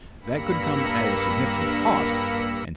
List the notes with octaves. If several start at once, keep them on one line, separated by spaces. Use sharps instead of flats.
G2 A#3 B5 E6 A#6 C#7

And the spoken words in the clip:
That could come at a significant cost, and